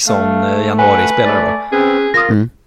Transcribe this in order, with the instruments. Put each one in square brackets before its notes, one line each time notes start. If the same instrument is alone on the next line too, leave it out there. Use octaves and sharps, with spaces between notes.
[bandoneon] A3 [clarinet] F5
[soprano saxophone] B4 [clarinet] F#5 [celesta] G#5
[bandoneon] A3 [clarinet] D5
[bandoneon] C4 B4 [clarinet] C#4 [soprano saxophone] G#4
[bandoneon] F4 [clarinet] A#4 [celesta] D#6 A#6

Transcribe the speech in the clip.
sån eh, januari-spelare va? Mm.